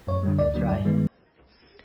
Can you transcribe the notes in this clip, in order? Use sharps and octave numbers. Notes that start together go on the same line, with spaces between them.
F#2 C#5
D3 G3
D2 D5
D3 F#3 A#3
G2 D5
D#3 G#3 B3